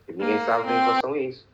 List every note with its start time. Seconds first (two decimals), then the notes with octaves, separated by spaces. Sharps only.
0.21 A#3
0.66 C4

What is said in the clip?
Ninguém sabe em relação a isso.